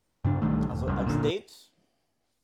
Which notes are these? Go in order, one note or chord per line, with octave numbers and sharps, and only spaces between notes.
G2 C#3 D4
B1 G2 D#3 A3
E1
F#1 C2 F#2
A#2 D3